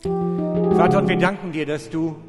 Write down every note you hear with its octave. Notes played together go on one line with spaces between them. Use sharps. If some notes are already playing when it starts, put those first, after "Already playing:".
F3 G4
F3
D#4
F3 G#4
G4
G#3 F#4
C#3
F3